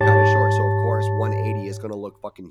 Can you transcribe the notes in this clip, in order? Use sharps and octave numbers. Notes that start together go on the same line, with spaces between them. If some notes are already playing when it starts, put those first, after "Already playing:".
G#2 G4 C#5 A5 A6